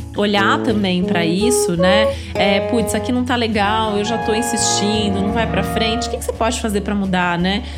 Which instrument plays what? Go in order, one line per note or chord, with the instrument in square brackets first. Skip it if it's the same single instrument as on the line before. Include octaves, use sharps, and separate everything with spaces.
[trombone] A2
G#3
G#4
C#5
[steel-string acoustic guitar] G#3
[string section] A#1 F#4
[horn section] C#3 G#5 [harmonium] A#3
[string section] F4 G#4
F#2 A2 E3
[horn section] D#5 F5